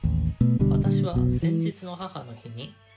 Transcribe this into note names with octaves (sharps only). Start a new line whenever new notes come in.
A1 D#2
B2 A3 B3
E1 B2 D3 G3
A#2 D3 G3
F1 B1 B2
E3